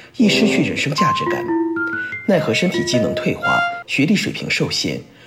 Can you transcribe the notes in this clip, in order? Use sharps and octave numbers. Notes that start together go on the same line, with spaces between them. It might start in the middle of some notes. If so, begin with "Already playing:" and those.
E2 C3
C6
F4
E4
F6
F#6
C7
D#5
C#7
F4
D#5
F5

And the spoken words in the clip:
易失去人生价值感。奈何身体机能退化，学历水平受限，